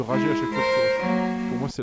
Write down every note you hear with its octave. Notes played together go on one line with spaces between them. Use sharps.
G#3 E4
A#4 C5
F#3 A#3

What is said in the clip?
rager à chaque fois que tu rechutes. Pour moi, c'est